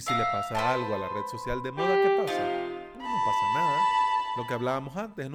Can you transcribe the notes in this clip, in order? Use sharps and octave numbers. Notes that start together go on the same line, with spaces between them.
E5 F5 A#5
B4 C5 A5
G4
C3 F3 D#4 F4
A5 B5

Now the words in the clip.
si le pasa algo a la red social de moda, ¿qué pasa? Pues no pasa nada. Lo que hablábamos antes en